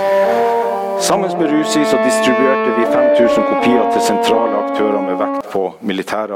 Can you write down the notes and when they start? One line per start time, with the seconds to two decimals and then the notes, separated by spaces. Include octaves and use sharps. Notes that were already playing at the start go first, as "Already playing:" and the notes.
Already playing: G3
0.26 A#3
0.63 G3
1.01 F3
1.37 A3
2.86 D4
3.24 C#4
3.60 A#3
4.35 C#4
5.09 C#4